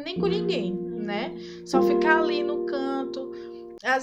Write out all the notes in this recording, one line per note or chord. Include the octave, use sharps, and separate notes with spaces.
F3 A#3 F4
G3 A#3 F4